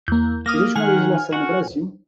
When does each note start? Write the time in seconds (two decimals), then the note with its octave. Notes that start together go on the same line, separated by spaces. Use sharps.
0.08 E2 A#3 G6
0.46 A#3 D#6 F6 A#6
0.75 D#3 F#5 G#5 F6
1.33 F#4 F#5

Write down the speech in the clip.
Existe uma legislação no Brasil